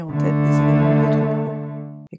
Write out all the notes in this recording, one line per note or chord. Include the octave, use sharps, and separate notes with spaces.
D3 A3